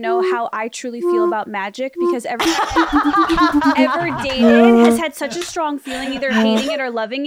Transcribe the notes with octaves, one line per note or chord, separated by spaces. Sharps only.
F#4
F4
F4
E4
E4
D4
D4
E4
E4
D#4
D4
C#4
C4
A#3
A3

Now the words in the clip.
know how I truly feel about magic because every ever dated has had such a strong feeling, either hating it or loving